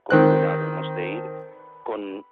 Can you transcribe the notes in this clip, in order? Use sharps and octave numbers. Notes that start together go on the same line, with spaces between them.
D#3 C4 F#6